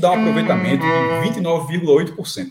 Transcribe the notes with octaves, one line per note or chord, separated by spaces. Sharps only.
A3
F#3
E3